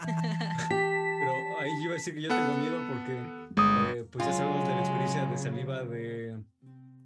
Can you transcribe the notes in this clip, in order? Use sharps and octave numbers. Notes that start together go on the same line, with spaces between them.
E3 A5
G4 B6
B3 A4 F#5
G1 G#3 D#6
C#3 F#3 G#3 F4